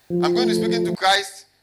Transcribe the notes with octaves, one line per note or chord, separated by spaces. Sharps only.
F3
A3
F3